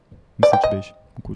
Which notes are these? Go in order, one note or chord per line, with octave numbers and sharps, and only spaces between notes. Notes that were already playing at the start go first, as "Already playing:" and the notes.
D5
G5
D#5